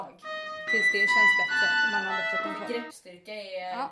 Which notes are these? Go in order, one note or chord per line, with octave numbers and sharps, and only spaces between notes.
D#5
B6
B5
A5 F#6
E5
D#4